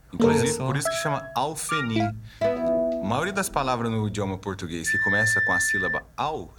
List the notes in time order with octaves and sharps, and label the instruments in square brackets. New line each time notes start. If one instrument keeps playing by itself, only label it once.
[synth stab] A#3 A4 A#4
E5 G#6
D6 F6 A#6
E4 F5
[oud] B3 E4
[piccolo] A6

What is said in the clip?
Inclusive, por isso que chama alfenim. A maioria das palavras no idioma português que começa com a sílaba al